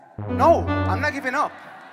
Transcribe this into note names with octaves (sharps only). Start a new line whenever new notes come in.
G#2
F#2 B3
F2
F#2 D4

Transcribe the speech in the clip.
No, I'm not giving up.